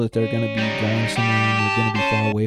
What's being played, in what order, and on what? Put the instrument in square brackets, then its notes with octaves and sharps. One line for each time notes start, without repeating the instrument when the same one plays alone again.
[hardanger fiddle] C#4
[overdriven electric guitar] G3 D#4
[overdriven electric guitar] G3 [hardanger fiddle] G4
[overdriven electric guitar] A5
[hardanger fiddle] C#4 A5 [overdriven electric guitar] C5